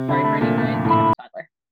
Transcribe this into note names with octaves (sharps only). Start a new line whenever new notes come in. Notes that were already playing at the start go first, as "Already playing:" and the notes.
Already playing: C3
D3 E4
A3
A#2 A3
A3
A#2
F2
A2
E4